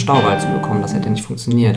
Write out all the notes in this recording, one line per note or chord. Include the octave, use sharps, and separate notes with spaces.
G2 D#3 G4 C5 D5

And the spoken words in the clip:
Stauwall zu bekommen. Das hätte nicht funktioniert.